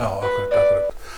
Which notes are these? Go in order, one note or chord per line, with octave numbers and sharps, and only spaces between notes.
B4
D5